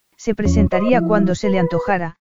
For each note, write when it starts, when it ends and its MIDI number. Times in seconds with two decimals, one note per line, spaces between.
0.45 0.67 40
0.45 0.67 53
0.45 0.67 61
0.72 0.89 72
0.72 0.89 75
0.93 1.31 53
0.93 1.31 64
1.44 1.90 71